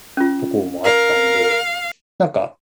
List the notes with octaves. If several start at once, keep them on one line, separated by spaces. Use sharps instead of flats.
C#4 F4
A#4 F5